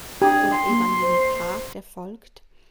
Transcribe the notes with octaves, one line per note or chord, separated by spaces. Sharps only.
D4 G4 G#4
C6
A#3
C5